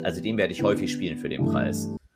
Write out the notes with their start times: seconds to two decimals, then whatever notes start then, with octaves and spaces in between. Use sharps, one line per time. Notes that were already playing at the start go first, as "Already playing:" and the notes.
Already playing: E3 B3 G4 B4
0.58 D3 B3 E4
1.39 G2 E3 A3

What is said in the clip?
Also den werde ich häufig spielen für den Preis.